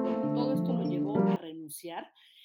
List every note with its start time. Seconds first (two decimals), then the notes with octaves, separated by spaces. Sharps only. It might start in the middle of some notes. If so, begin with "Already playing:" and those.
Already playing: A3 C4
0.08 A#3
0.23 D3
0.39 D4
0.54 F3
0.68 A#3
0.84 D3
0.99 D4
1.15 F3 G3 A#3